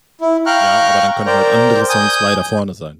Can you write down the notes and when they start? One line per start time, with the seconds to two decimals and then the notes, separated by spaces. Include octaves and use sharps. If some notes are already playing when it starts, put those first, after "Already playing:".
0.21 E4
0.46 F5 G5 A#5 C#6 F6 F#6
1.26 A#4 C5 D5 G5 A#5
1.89 G#5 D#6 G6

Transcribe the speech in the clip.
Ja, aber dann könnten halt andere Songs weiter vorne sein.